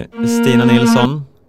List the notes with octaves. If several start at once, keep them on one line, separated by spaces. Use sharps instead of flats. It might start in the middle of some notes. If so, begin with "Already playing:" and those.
A#3